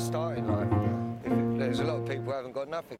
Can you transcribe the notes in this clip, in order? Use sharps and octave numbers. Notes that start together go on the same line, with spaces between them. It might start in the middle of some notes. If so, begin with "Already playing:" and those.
Already playing: A#2
A#2
G#2
A#2
G#2
A#2
C4
A#2 A#3
C4
A#2 A#3